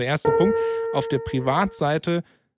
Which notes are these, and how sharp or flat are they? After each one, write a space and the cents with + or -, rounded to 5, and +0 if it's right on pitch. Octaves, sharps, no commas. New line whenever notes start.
A#4 -40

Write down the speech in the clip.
der erste Punkt, auf der Privatseite,